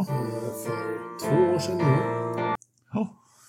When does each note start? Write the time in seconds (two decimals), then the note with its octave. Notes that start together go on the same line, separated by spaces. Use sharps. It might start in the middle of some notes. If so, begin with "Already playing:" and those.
0.07 A2 G3 D4
0.65 F3 A#3 F4 A#4
1.22 G2 F3 A3 E4
1.79 A#2 F3 A#3 E4
2.37 F3 A#3 D4 G4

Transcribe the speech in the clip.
Eh, för två år sedan nu va? Ja,